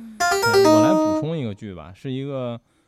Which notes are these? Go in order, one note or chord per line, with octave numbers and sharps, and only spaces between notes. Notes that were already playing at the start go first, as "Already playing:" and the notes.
F4
G4
A#4
G4
D#4